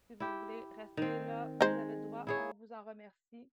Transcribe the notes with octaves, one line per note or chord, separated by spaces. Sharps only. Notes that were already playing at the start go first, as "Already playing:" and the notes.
E4 G4
D#3 C4
G#3 D#4 C5
E4 G#4 C#5